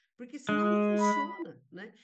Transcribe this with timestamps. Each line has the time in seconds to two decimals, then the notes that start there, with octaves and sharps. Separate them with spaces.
0.49 G#3
1.01 B5